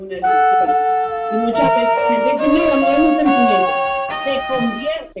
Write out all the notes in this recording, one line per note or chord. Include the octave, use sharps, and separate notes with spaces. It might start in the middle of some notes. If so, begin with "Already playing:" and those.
A4 F#5
A4 F#5
F5
A#4 E5
D5
C#5 D#5
F5
C#5 F#5
G5
D#5